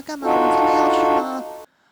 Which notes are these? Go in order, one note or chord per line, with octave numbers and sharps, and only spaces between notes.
D4 D#4 F4 F#4 A4